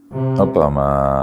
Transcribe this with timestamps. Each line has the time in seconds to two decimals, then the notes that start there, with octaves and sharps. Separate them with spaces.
0.14 C3